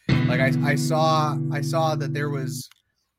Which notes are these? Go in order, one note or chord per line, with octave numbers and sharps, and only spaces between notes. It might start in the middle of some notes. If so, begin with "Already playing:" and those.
B2 D3 E3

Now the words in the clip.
Like I I saw I saw that there was